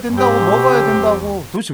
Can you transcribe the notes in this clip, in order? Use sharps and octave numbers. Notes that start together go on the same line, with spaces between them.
C3 C4 G4